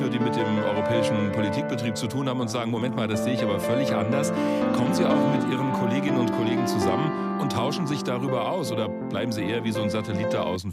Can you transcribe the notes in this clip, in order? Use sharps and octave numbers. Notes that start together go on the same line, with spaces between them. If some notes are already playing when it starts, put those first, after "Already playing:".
Already playing: D3 A3 D4 B4
D3 A4
B4
A3 C5
D5
D3 C5
B4
A3
C5
D3
A3
A2
F3 A3
A2 D5
C5
F3 A3
D5
A2 D5
C5
F3 A3
D4
A2 B3
C4
F3 A3
D4
B2
G3
B2 E4
E4
G3
F4
B2 G4
G3
B2
G3
C3 C5
F3 A3
C3
F3 A3
C3 C5
F3 A3
C5